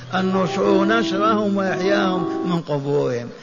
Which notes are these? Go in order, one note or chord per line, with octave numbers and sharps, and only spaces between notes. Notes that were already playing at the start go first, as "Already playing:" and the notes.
Already playing: B2
F#4
G4
G4
E4
A2 G3
F#4
E4
F#4
G4